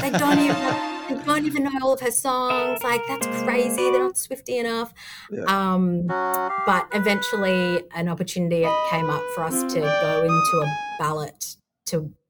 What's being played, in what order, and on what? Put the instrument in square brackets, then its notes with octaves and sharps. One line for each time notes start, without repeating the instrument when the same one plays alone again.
[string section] C#4 D#4 F4 A5
[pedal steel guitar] A4 A#4 E5
A#4
G#3 A#3 C5
[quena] F#4 [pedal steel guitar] B4 D5
[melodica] F#3 C#4 F#4
G4 F5
B4
[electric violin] D#5 B5
B4
C4 F4
D5 G5
D#6
G#5